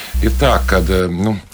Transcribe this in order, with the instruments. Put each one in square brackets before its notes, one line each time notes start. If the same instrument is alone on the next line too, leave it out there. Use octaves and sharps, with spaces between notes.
[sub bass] B1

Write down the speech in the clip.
ir tā, ka, eh, nu,